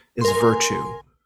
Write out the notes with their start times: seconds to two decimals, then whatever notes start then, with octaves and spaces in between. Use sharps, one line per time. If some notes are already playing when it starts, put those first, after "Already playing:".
0.21 C6
0.25 A#4
0.28 G#5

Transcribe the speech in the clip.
is virtue.